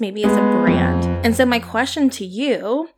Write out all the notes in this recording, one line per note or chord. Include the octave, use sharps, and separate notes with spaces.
G#3 B3
F2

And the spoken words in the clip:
maybe it's a brand. And so, my question to you